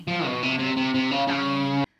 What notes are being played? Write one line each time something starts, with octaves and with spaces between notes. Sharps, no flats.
F3
B2
C3
C3
C3
C3
C#3
C#3